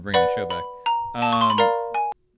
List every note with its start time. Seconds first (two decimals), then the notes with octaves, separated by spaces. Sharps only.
0.14 B4 D5 F#5 B5
0.50 B5
0.86 A#5
1.22 A5
1.33 C#6
1.41 C6
1.50 B5
1.58 A#4 D5 F5 A#5
1.94 G#5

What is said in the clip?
bringing the show back. Um,